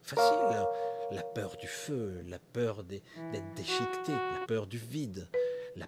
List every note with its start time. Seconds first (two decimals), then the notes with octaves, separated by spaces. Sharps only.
0.17 A#4 C#5 F5
3.16 E3
3.69 F#4
4.09 F#4
5.34 B4